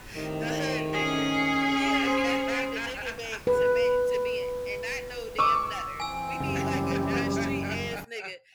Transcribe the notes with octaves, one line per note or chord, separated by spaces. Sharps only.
A2 C3 D#3
C#4 G#4
C5
B4
C#6 D6 E6
E3 C4 G#5 E6
F#2 C#3 G3